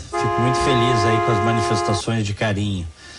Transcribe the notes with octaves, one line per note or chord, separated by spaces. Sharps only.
F4 G#4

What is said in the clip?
Fico muito feliz aí com as manifestações de carinho.